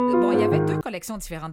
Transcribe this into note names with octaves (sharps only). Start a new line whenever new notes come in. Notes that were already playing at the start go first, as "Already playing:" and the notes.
Already playing: B3
F4
G#2
D#3